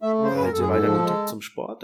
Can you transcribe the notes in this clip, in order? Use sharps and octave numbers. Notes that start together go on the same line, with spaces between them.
A3 E5
C#3
C5
F#2 B4
A#4
F#2 A4
G#4
G#2 A4
F3
G#3